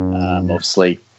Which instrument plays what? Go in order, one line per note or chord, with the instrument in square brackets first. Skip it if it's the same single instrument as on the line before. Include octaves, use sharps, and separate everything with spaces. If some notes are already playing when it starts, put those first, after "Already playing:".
Already playing: [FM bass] F#2